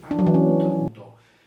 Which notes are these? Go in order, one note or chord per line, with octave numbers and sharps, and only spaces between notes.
D4
F#3
E3
C#4